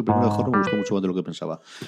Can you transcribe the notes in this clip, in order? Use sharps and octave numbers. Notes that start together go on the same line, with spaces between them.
G#2
G3
B4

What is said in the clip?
el primero de Horror me gustó mucho más de lo que pensaba.